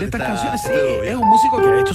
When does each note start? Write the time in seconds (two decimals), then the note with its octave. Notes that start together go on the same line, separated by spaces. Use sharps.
0.22 G#5
0.65 C5
1.22 A5
1.58 G4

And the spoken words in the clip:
de estas esta- canciones. este Sí, es un músico que ha hecho